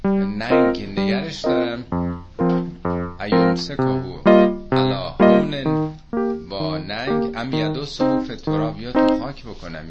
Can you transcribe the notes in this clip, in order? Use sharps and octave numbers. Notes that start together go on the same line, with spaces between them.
G3
C4 F4 A#4 D#5
G3
C4 F4 A#4 D#5
F2
F3 C4 F4 A#4
F2
F3 C4 F4 A#4
C3
G3 A#3 F4 D#5
C3
G3 A#3 F4 D#5
D#3
A#3 G4
D#3
A#3 G4
D#3
C4 D#4 C5
D#3
C4 D#4 C5